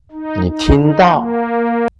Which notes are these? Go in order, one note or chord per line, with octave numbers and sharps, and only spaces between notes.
D#4
D#4
D#4
A#3